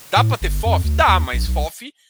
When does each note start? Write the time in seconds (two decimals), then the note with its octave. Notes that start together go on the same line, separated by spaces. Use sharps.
0.16 A2
0.41 G1
0.65 F2
0.84 D2
1.07 D#2
1.33 A#1
1.47 B1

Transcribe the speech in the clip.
Dá para ter FOF? Dá, mas FOF,